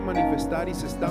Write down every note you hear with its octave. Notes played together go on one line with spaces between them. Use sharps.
D#4 D#5 F5 G#5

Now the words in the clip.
manifestar y se está